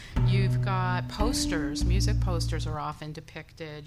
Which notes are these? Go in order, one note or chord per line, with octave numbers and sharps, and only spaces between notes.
B2
D4
A#1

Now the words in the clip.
You've got posters, music posters are often depicted.